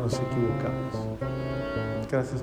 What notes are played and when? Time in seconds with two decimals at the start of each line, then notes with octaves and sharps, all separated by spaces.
0.12 C3 D#3 A3 C4
0.31 C3
0.49 C#3
0.67 C3
0.94 A2
1.21 C3 D#3 A3 C#4
1.76 A2
1.95 A2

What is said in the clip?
nos equivocamos. Gracias